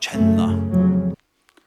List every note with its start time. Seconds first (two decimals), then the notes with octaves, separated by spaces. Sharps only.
0.13 F#2 C#3 A3
0.42 F#2 C#3
0.71 F2 C#3 F#3